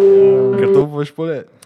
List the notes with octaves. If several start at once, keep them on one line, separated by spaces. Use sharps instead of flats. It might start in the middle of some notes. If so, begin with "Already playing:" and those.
Already playing: G3
G3